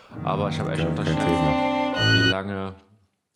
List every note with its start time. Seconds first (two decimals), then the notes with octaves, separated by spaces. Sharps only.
0.11 F#1 D#3
1.10 C4 D4
1.96 A1 A2 D#5 F#6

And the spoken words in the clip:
Aber ich habe echt Ja, unterschätzt, Thema. wie lange